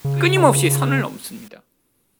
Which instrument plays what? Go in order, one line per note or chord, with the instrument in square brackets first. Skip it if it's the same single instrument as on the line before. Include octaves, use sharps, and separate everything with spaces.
[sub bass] C#3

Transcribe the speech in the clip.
끊임없이 선을 넘습니다.